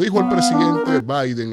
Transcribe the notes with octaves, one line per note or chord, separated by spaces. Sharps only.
F#3 B3
F5
D4
A#4
C4 F4